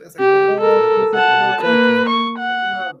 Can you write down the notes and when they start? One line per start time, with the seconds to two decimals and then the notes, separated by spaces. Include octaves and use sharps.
0.19 G4
0.61 A4 A#4
1.14 F#5 A5
1.61 A#3 B4
2.09 C#6
2.39 F#5